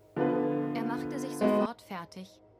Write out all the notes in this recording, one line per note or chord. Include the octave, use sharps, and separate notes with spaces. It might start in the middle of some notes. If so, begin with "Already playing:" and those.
D3 F3 B3 F4 B4
G#3 B3 D#4 F#4